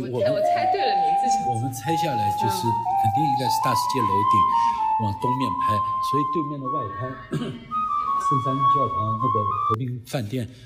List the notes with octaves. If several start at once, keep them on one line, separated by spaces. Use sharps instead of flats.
D5
D#5
F5
F#5
G5
G#5
G#5
A5
A#5
F#5
G5
G5
G#5
A5
C6
B5
C6
B5
C6
A#5
A5
B5
C6
C6
C#6
D#6
D6
C#6
C#6
C6
C#6
D#6
D6